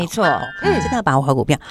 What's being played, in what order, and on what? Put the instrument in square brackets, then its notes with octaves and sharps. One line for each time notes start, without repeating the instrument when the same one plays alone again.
[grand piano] F6 G6 A6
[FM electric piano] E2 [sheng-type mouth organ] G#5 B5